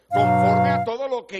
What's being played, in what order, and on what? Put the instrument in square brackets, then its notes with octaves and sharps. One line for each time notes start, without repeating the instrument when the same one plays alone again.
[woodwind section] G2 B2 F#3 [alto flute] F5